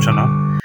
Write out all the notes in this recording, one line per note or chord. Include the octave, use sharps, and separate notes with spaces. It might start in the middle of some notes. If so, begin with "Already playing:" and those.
Already playing: D3 G3 C#6
D6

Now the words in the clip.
שנה.